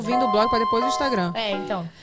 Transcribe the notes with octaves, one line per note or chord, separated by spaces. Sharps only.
G4 A#4 D#5 F#5 C6
G4 A#4 D#5 F#5
D4 F#4 B4